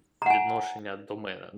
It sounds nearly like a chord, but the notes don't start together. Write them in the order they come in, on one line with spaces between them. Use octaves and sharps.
A#5 F#5 G#5